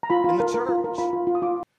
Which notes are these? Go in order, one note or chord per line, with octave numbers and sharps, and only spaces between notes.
A#5
F4 B5
F4
A#4
A#4
F4
A#4
F4 B5
F4
F4
D#6
F4 D6